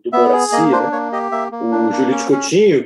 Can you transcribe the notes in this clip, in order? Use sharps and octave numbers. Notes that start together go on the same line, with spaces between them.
B3 E5
G#4
A#3 D#5
D4 C5
A#3 C#5
G4 D#5
A#3 E5
A#3
D4
A#3
C#4
C#4